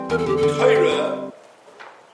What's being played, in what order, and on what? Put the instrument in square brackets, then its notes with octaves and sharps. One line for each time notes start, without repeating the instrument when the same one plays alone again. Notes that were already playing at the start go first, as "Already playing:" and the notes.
Already playing: [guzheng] E3 G3 C4
[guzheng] E2 [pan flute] A#4
[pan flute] A4
[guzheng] D3 [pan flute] G4
[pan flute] A4
[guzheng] D3
C4
C4
G3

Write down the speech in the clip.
Torah,